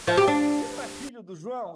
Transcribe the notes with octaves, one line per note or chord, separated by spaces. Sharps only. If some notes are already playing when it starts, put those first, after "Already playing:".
F3
G4
D4